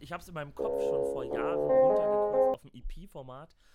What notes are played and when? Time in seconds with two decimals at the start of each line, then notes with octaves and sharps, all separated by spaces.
0.59 C#2
1.30 D2
1.69 C4
1.89 G#3
2.34 C4